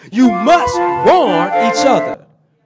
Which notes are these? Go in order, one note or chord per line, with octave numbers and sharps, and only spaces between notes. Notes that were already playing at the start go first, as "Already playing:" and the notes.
F4
D6
B4 C6
B5
F4 A5
B4
D4 G5
A4 C5 F5
D4 F5
E5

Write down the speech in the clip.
You must warn each other.